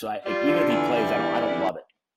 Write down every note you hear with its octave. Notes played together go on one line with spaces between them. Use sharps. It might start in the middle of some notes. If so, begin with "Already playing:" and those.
G3 F4
D3
E2
G3 E4
E2
D3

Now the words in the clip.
So I, I, even if he plays, I don't I don't love it.